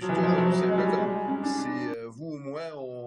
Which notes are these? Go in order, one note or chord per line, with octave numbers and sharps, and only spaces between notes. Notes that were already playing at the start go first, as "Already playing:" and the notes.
Already playing: F3 F#3
E3
F3
F#3
G#3
G3
G#3
C#4
D4
D4